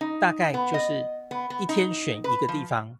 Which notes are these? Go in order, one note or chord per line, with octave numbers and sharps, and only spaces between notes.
D#4
B3
D#5
B3
B3
D#4
B4
F3